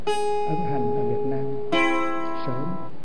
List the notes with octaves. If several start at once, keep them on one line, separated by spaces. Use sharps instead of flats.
G#4
C4 E4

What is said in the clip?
ấn hành ở Việt Nam sớm